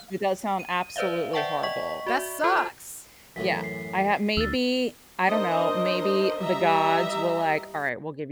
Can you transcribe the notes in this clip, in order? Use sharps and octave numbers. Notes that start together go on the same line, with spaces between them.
D#7
B4 C5 D5 E5 F5
D5 E5 F#5 G5 A5 C#6
D#5 C#6 B6
F#4 D5 E5
F4 A4 C5
F#2 A2 E3 B6
C7
D2 E6 A6
D4 D#4 A#4 C5 D#5
E3 G3 D#5 E5 A#5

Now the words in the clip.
it does sound absolutely horrible. That sucks. Yeah. I have maybe, I don't know, maybe the gods were like, all right, we'll give